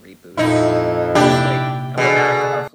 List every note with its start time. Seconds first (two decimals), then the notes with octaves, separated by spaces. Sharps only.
0.37 F2 A#2 D#4 E4
1.15 C3 A#3 D4 E4 G4 B5
1.98 B2 D3 D4 G#4